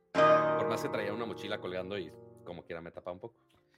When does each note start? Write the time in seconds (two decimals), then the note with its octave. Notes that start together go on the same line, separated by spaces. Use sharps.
0.15 F#2 A#2 D#3 D#5